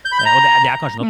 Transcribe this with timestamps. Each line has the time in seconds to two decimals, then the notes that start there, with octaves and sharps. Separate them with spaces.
0.05 G6
0.12 B5
0.19 G6
0.26 A#5